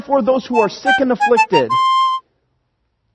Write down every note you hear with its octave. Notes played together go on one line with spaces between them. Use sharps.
A5
G5
G#5
A5
A#5
C6